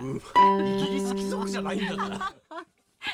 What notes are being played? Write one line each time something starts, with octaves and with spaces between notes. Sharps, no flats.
G3 B5